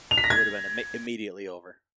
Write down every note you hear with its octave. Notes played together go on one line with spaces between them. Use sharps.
F7
B6
A#6
G#6